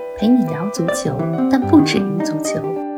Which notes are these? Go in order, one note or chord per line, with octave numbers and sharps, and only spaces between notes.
D5
B1
E3
C4
G2
D#3
G3
D#4
D#5
G4